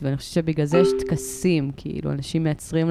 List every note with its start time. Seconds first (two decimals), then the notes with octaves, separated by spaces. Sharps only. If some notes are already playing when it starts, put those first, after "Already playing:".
0.72 C4 G4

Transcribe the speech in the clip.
ואני חושבת שבגלל זה יש טקסים, כאילו, אנשים מייצרים